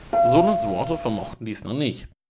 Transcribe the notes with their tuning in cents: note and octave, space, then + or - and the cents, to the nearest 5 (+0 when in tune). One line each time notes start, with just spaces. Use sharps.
F5 -45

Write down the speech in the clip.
Solons Worte vermochten dies noch nicht.